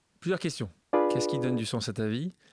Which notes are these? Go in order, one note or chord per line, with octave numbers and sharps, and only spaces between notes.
D4 F4 G#4 B4 D5 B5